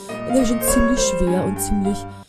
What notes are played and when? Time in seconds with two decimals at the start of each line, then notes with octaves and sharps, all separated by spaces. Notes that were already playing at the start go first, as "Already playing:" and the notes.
Already playing: G3
0.09 A#2 D#5
0.30 F5
0.39 A#2 D#5
0.61 C5
0.67 G3 C#5
0.97 G3 C5
1.27 G2 G#5
1.56 G2 G5
1.84 G3 F5